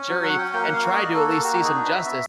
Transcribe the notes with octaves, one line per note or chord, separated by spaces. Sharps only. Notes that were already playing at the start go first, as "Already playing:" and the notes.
Already playing: C#4
F#3
F#3 F#5
C#4 G5
A#3 G5
F#5
A#3
F5
F#4
D#5
A#3
D5
F#4 A4
A#3
F#4 G4
G4
D#4
G#4
D4
B4
F#4 E5
B3 E5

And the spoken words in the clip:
jury and try to at least see some justice.